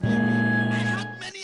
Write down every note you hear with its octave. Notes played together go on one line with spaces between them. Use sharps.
A#2 G#3 A#3 G#5